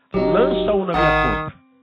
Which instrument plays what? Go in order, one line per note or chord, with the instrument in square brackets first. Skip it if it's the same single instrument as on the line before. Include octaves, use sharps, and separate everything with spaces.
[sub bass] F#1 [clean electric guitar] F#3 D#4 [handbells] G4
[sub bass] A1 [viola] D#3 [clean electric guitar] D#5 F#5 [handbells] D#6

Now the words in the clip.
lança-o na minha conta.